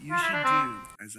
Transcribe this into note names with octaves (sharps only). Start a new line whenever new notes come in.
F4
E4
D4
C4